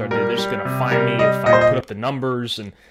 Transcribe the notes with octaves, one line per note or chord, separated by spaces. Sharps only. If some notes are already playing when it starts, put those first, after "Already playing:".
Already playing: A#2
G3 A#4
G3
C3
G3 A#4
G3 D#5
A#2 D#5
C5
D#5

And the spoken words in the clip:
Are they just going to find me if I put up the numbers and,